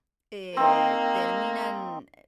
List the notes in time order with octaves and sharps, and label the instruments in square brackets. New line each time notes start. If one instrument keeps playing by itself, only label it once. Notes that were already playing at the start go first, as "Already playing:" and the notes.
[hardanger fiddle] A#3 [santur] C4 D#4